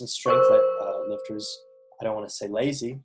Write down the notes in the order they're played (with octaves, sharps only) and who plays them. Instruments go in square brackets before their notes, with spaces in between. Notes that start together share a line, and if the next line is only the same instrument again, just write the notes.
[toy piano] A#4 C5 C#6